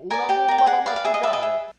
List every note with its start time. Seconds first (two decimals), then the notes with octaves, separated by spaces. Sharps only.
0.10 A#4 D5 G#5
0.29 G4 G5
0.48 A#4 D5
0.58 G5
0.66 G#4 F#5
0.86 B4 D5 F5
0.96 F5
1.05 G#4 E5
1.14 D#5
1.23 B4 E5
1.27 D5
1.33 D#5
1.42 G#4 E5